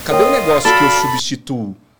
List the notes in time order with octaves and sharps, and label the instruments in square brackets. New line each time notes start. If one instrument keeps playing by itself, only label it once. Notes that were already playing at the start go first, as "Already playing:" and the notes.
[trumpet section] F4 D#5 D#6 [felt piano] A#4 C#5 G5
[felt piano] F#4 [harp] A4 [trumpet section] D5 F5 A5 [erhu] B5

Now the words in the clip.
Cadê o negócio que eu substituo?